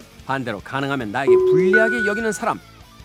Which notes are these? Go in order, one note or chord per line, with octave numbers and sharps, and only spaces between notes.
F#4
F#6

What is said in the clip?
반대로 가능하면 나에게 불리하게 여기는 사람.